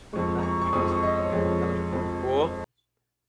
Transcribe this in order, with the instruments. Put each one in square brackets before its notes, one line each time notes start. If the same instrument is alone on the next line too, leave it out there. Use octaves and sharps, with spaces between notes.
[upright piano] F2 F3 G#3 C#6
A#5
C#6
C#6
F2 F3 G#3 D#6
C#6
D#5
C#5
F2 F3 G#3 G#4
F2 F3 G#3